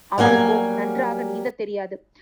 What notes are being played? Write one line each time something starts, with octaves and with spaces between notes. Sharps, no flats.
F#3 G3 A#3 G#5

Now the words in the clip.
அவனுக்கோ நன்றாக நீந்த தெரியாது.